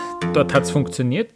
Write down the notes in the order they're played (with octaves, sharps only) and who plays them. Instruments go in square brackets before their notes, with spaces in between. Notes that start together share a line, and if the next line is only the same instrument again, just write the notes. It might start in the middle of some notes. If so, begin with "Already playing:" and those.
Already playing: [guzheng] F4
F2
F2